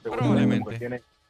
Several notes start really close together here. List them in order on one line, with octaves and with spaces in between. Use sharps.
B2 D4 G#3 B3